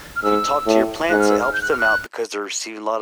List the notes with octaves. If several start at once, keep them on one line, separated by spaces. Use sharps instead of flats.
F6
G#2 E6
A2
G#2 F#6
F6
E6
F6
G6
F#6
F6
F#6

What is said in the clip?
if you talk to your plants, it helps them out because they're receiving a lot